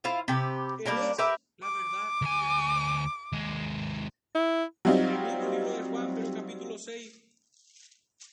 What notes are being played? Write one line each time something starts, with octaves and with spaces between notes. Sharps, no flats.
E4 F4 C5 F5
C3 G4 B4
G3 A#3 D4 A#4
G4 A#4 B4 E5
D6
D2 G#5
D#2 G#3
E4
F#3 G3 C4 D#4 F4